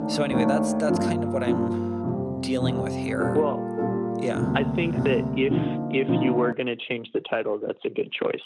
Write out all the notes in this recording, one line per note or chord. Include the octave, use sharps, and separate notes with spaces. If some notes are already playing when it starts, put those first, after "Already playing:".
Already playing: D#2 D#3 A3 D4
D#2 D#3 A3 D4
G2 F3 A#3 F4
G2 F3 A#3 F4
F2 C3 G3
F2 C3 G3
A#2 G3 A#3 F4 A4
A#2 G3 A#3 F4 A4
D2 C3 G3 A#3
D2 C3 G3 A#3
D3 F3 A#3 D#4
D3 F3 A#3 D#4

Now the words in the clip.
So anyway, that's that's kind of what I'm dealing with here. Well, yeah. I think that if if you were going to change the title, that's a good choice.